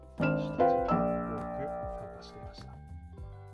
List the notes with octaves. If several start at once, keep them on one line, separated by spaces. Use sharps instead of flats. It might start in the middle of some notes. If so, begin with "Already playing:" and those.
G#1 C4 D4 F6 E7
C4 F4 B4 F5 G5
A#1 D5 E6